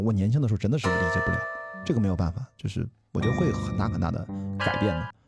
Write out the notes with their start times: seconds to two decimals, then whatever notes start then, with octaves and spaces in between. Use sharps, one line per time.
0.84 A#4 C5 D5 E5
3.20 D2 G2 B2 F3 D6 A#6
4.29 G2
4.60 C5 D5 G#5 B5 F6 G6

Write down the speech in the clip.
我年轻的时候真的是理解不了，这个没有办法，就是我觉得会很大很大的改变的。